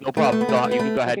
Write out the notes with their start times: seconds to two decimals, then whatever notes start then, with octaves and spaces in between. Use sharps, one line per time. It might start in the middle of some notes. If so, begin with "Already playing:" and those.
0.17 A3
0.25 B3
0.32 A3
0.41 B3
0.49 A3
0.56 B3
0.64 A3
0.71 B3
0.79 A3